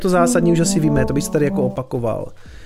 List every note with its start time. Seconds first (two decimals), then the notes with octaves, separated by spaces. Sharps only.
0.16 B3
0.37 A3
0.60 G3
0.81 A3
1.14 F#3
1.40 F#3
1.47 G3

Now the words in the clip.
to zásadní už asi víme, to bych tady jako opakoval.